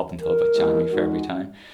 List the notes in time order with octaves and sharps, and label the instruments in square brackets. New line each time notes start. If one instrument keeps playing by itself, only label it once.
[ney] A#4
[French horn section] D#2 G#3 E4
G#3 D#4 F#4